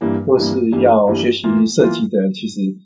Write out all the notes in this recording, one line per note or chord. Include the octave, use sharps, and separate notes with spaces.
G2 E3 G3 A#3
G2 E3 G3 A#3
G2 E3 G3 A#3
G2 E3 G3 A#3
E3 A#3 F4
E3 A#3 F4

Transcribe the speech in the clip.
或是要学习设计的人，其实